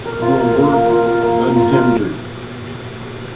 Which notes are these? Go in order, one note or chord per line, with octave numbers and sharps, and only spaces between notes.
A#4
F4
A#3
A#4
A#3
F4
A#4
A#3
A#3
F4
F4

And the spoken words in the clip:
will work unhindered.